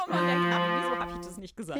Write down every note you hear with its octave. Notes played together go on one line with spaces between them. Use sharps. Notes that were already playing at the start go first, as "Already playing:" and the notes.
F3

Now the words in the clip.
und denkt, hab, wieso habe ich das nicht gesagt?